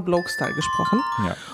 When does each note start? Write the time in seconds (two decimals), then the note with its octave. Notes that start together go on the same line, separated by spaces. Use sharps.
0.17 A6
0.29 A6
0.44 D6
0.61 C6
0.73 C6
0.85 F6
0.99 A#5
1.12 D6